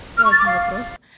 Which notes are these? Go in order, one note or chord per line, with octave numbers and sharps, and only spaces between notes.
F6
C#6
A6
D6
F5